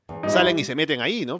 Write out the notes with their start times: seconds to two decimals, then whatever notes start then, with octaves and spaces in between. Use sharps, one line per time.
0.09 E2
0.23 G3 D#4
0.33 E4